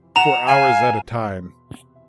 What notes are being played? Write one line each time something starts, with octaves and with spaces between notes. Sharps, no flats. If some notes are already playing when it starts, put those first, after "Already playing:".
F#5 A#5 E7 F7
F5 G#5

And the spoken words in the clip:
for hours at a time,